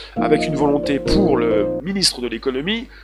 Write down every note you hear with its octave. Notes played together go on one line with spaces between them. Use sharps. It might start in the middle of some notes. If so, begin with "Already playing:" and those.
F3 A#3 D#4 F5
D#5
D5
C5
A#2 F3 C4 D#4 A#4
C5